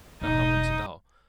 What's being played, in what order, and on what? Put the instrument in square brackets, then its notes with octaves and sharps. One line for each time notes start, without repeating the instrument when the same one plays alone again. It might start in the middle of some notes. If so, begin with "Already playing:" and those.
[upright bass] E1 [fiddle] D#4 D#6